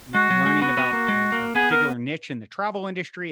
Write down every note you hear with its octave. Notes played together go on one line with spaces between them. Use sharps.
G#3 F#4
F#3
G#3
B3 F#4
B3
A#3
G#3
A#3
B3 G#4
A#4